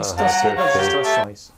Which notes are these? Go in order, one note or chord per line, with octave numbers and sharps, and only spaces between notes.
F#5 A#5
C#5 F5
G4
E5 A5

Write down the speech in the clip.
distancia das perfeito. distrações.